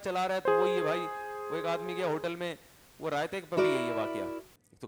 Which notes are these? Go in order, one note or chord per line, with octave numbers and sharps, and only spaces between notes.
G#4 C5
E4 F#4 A#4 D5